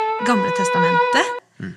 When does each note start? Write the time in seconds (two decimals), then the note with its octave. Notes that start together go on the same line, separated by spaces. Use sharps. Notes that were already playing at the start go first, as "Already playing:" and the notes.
Already playing: A4
0.23 B4